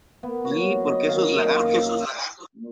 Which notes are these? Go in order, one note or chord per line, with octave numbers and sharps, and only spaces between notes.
A#3 B3
F#4
F#3
F#3
D#5
D#3 F5
A#3
D#5
F5
F#2
F5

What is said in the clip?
Y porque esos lagartos,